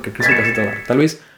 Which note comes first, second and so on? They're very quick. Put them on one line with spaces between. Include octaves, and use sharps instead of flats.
A6 B6 G#6 E7 C#7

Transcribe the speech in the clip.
que crees que te vas a tardar. Tal vez